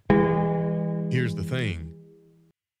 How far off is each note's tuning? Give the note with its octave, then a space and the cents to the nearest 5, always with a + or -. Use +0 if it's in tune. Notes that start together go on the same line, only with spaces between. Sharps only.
E3 +0 G#3 -40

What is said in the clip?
Here's the thing